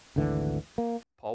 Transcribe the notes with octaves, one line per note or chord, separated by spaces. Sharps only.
G#1 D2 D3 E3
A#3